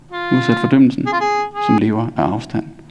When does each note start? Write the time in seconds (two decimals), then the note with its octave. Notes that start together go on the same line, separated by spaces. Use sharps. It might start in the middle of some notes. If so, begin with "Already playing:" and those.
0.11 F4
1.06 G#4
1.13 F4
1.20 G#4
1.54 G#4